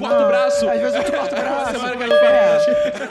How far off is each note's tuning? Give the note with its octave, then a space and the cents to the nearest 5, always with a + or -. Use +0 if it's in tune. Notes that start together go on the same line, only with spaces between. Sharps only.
D5 -40
D5 +20